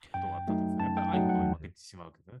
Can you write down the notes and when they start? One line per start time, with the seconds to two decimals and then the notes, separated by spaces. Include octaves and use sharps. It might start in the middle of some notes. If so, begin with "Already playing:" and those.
0.14 F#2 G5
0.47 F#3 A3 D#4
0.79 F#2 A5
0.97 G5
1.13 F#3 A3 D#4 F#5
1.29 F#5